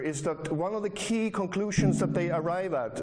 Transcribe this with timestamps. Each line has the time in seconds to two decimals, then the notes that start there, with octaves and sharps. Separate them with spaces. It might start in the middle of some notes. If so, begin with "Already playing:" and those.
1.77 D3 E3 A3 C#4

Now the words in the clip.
is that one of the key conclusions that they arrive at